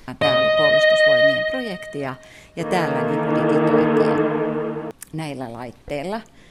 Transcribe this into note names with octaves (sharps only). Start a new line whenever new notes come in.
D#5
D#3 E3 A#3 A4